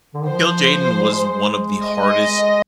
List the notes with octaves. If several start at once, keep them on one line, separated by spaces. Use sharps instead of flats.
D3
D#3
F3 C5
G3
G#3
D#5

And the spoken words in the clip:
Kil'jaeden was one of the hardest